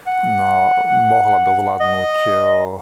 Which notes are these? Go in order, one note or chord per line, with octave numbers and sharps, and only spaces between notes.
F#5
D#5